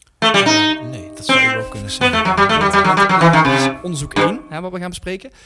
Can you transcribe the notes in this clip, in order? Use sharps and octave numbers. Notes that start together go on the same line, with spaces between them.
A3
G3
D#4
C4
B3
A3
F#3
G3
A3
G3
G3
F#3
G3
F#3
E3
D#3
C3
G2